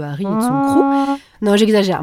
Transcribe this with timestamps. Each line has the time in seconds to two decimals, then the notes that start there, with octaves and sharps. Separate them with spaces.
0.24 G3
0.33 A3
0.43 B3
0.53 C#4
1.06 C#4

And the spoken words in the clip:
Harry et de son crew. Non, j'exagère.